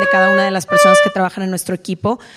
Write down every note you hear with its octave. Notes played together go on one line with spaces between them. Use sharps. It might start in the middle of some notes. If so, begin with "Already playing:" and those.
Already playing: C#5
D5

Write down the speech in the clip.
de cada una de las personas que trabajan en nuestro equipo,